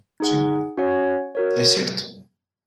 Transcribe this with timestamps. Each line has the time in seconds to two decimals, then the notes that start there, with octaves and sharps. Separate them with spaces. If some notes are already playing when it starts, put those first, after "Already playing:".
0.20 D#4 G#4 F#5
0.77 C#4 F#4 C#5 F#5
1.35 F#4 A#4 C#5